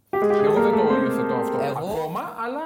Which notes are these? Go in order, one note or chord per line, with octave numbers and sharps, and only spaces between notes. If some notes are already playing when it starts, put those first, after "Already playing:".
G4
G#3 G#4
G4
G#4
A4
A#3 A#4
A3 A4
C4 C5